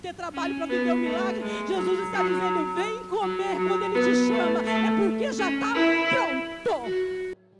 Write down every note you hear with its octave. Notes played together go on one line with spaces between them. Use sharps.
C#4
B3
A3
G#3
F#3
F#3
F#3
F#3
B3
A3
A3
C#4
E4
F#4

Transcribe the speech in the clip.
ter trabalho para viver o milagre. Jesus está dizendo: vem comer quando Ele te chama, é porque já está pronto.